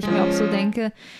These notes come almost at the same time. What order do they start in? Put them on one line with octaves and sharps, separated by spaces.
G#3 F3 C#4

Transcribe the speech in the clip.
ich mir auch so denke,